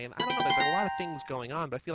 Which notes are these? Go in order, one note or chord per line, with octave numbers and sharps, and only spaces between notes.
B5
G5
G5
C6
A#5